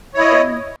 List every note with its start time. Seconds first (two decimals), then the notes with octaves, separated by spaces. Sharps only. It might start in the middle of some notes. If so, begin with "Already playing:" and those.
0.14 C#5
0.17 E4
0.19 D#5